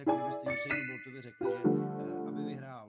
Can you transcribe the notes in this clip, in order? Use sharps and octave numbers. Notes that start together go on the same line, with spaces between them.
E4 G#4 D5 G#5
D5 A6 C#7
F#6 B6 C7 D#7 E7
F4 G4 B4
D3 F3 G3 A3